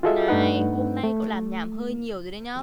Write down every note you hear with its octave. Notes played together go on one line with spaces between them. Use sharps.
F4 F#4 G#4 A4 D#5 E5
G2 A3 D4 D#4 B4 F#5
A3